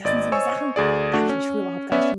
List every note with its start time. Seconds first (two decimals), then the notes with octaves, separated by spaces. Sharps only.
0.05 G#1 D5 D#5 A6
0.32 C5 C#5 D#5 G#5 C#6 E6
0.76 D2 G#4 D5
1.13 A3 D4 F#4
1.29 C#4
1.92 B3 C#4 D5 E5